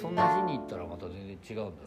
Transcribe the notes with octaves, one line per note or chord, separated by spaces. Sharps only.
A3 D4 F4 F#4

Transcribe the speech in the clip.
そんな日に行ったらまた全然違うんだろうね。